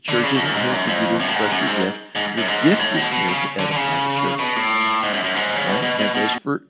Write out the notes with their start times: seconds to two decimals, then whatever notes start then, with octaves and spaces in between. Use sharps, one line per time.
0.09 D3
0.23 C#3
0.35 F2
0.45 F#2
0.56 G#2
0.72 F#2
0.87 F2
1.20 F#2
1.28 A2
1.35 G#2
1.52 F#2
1.67 G#2
2.15 G#2
2.38 F#2
2.48 G#2
2.79 A2
2.96 B2
3.12 B2
3.28 C#3
3.59 D3
3.71 D3
3.76 C#3
4.39 B2
4.56 A2
5.03 G#2
5.13 F#2
5.24 F#2
5.35 G#2
5.56 C#3
5.67 B2
5.83 B2
5.99 B2
6.15 B2